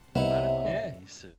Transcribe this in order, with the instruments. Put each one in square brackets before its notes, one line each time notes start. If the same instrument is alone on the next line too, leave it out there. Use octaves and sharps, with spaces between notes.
[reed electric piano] C2 [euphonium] C3 [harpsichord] B3 D#4 E4 [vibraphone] C#5 E5